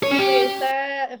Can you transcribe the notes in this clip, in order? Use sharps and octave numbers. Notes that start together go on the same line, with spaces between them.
C#5
C#4
G4